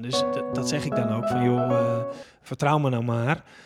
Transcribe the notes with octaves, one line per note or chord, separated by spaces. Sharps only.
B3 C#5
B2
G#3 E5
E5
B2 F#5
E5
C#4 C#5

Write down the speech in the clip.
Dus ja. dat zeg ik dan ook van, joh, uh, vertrouw me nou maar.